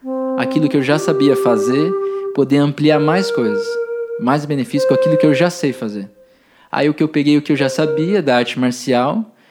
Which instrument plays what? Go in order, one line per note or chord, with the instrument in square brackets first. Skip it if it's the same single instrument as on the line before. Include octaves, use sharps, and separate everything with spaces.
[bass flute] C4
F4
G4
A#4
C5
C5
A#4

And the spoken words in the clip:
aquilo que eu já sabia fazer, poder ampliar mais coisas, mais benefícios com aquilo que eu já sei fazer. Aí o que eu peguei o que eu já sabia da arte marcial